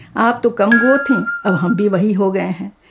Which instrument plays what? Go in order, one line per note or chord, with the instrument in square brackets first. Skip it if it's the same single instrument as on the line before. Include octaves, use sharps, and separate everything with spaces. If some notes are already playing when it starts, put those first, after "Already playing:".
[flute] F6 [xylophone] G#6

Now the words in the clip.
आप तो कम गो थी, अब हम भी वही हो गए हैं।